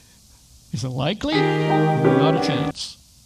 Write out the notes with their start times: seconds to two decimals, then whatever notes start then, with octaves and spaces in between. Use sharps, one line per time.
1.32 D#3 F4 G4 G#4 A#4 B6
1.68 G#3 D#4 G5
2.04 C#4 G4 B4
2.37 D#3 C#4 D4 F#5